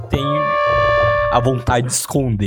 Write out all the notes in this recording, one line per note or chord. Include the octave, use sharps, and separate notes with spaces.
C#5 D5